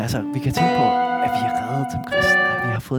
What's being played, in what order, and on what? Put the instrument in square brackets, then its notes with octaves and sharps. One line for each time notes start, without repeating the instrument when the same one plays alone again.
[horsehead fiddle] D4
[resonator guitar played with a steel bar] B3 [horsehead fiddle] F5 F#5
[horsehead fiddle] F#3 G5 [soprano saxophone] D5